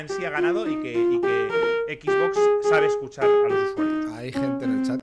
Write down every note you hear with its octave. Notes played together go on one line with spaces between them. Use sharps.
G4
F4
D#4
F4
G4
A#4
G4
G#4
G#4
G#4
G4
D#4
C#4
C4